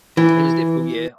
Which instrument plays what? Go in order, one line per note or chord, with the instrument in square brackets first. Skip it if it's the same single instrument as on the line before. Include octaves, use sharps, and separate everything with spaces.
[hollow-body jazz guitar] E3